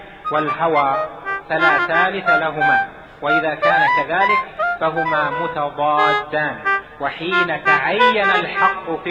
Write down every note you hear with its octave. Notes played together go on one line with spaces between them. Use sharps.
D#6
D#6
D6
C6
D#5
G4
F4
G4
F4
G4
F5
G5
F5
D5
G5
G#5
B5
B5
C6
D#5
F5
G5
B5
D5
C5
B4
G#4
G4
F4
G4
B4
G4
G#4
G4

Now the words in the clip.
والهوى فلا ثالث لهما وإذا كان كذلك فهما متضادان وحين تعين الحق في